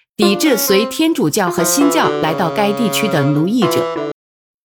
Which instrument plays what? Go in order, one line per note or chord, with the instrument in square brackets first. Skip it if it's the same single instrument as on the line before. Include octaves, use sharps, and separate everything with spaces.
[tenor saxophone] D4 [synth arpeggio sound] F4
[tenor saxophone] C#4
C4
[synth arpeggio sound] F4
[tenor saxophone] F3 [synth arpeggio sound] E4
[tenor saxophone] E3 [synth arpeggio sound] F4
[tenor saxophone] D3 [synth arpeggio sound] F#4
[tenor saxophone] C#3
[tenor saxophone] E3 [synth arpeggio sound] F4
[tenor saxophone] D3 [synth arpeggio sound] E4